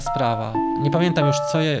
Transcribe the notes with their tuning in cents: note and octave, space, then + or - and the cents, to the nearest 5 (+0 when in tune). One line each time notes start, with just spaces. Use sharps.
F5 +0 A#5 +0 E6 +0
C#4 +0 E4 +0 A5 +0
D5 +0 A5 -45 E6 +0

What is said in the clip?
sprawa. Nie pamiętam już, co ja